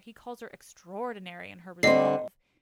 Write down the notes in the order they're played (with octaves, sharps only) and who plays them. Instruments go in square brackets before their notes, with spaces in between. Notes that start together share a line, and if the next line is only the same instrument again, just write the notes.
[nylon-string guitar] D3 G3 C4 [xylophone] D#5 C7